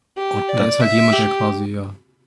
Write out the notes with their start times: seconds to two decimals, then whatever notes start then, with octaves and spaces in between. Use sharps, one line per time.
0.17 G4
0.49 D5
0.81 E5
1.13 G4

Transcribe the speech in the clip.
Und Und dann, ist halt jemand, der quasi, ja.